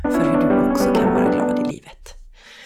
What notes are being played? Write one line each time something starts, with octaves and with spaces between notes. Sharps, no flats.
B3 D4
C#4 E4
C#4 E4
B3 D4
G3 B3
C#4
G3 B3
F#3 A3
F#3 A3
G3 B3
B3 D4
B3 D4